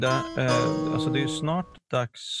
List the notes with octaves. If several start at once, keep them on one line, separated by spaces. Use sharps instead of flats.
E4 C6
D#3 D#4 B4 C#5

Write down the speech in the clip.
Där, eh, alltså det är snart dags